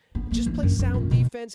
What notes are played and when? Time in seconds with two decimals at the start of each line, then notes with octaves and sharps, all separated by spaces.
0.15 B3
0.31 A#3
0.46 E3
0.63 F#2
0.79 F#2
0.94 A#2
1.11 B2